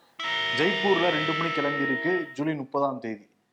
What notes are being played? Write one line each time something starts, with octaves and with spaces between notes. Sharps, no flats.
E4 A#4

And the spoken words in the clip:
ஜெய்ப்பூரில் ரெண்டு மணி கிளம்பியிருக்கு ஜூலை முப்பதாம் தேதி.